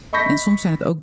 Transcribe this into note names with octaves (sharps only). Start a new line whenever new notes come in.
D#5 B5 C#6 G6 A#6 B6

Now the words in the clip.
En soms zijn het ook